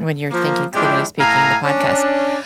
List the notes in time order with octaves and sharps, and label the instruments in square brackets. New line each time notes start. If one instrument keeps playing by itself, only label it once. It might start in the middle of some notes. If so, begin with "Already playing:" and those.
[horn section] F3 A#3
F3 G#3 D4 E4 G4
A2 F5 G#5 A#5
C#4 D4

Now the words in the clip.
when you're thinking clitorally speaking, the podcast.